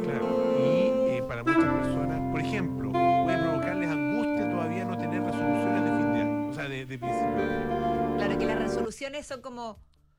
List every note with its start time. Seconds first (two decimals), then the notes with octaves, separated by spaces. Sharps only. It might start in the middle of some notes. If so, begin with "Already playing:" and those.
Already playing: A#2 F3 A3
0.21 C4
1.46 E4
1.57 F2 C3 G3 D4
1.92 F4
2.94 F4
3.27 E4
3.61 D4
4.30 A2 G3 A#3
4.98 D4
5.32 D4
7.03 D2 D3 G3 A#3 F4
7.37 G4
7.71 F4
8.39 G4